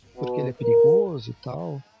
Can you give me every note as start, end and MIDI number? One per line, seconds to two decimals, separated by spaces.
0.17 0.46 47
0.61 1.00 70